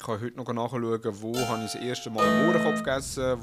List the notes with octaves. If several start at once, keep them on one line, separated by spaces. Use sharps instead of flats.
A4 F5 G5
E3 A3 D#5